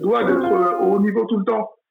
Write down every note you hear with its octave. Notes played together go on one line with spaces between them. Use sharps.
B3
C#4
C4
F4